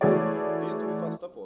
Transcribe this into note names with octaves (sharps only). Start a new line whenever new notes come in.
E3 A3 F#4 G#4 C#5 D5